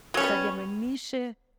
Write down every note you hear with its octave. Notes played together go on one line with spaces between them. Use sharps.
F#3 G3 B3 C#4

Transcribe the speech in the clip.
sage ich mal, Nische,